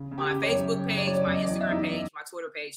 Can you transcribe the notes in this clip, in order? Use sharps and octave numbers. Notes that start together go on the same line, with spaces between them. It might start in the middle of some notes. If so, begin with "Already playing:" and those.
Already playing: C#3
C#3
G4 G5
C#3
C#5
F#2
C#3
C#3
D5
F#3 C#5
F#2
D#5
E2 D5
E2 E5
D#4 D#5
E2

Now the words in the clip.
my Facebook page, my Instagram page, my Twitter page.